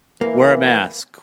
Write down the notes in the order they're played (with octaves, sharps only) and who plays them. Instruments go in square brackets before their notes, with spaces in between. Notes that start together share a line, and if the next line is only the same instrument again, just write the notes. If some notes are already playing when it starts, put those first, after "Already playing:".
[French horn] E3 [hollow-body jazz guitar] A#3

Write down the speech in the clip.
Wear a mask.